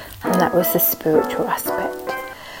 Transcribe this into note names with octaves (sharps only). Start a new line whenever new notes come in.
A#3 B3 D#4 E4 G#4
E4 E5
B3 C#4 A4
D4 E4 F#4 B4
C5 G5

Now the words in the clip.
and that was the spiritual aspect.